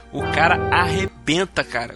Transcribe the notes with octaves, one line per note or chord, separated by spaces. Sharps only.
E2 G#2 G4 G5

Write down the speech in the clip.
o cara arrebenta, cara.